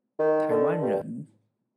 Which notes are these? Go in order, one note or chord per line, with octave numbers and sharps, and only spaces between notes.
D#3
D3
G2